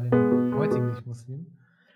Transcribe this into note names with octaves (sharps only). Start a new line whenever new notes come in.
G#3 B3
B2
G#3
B2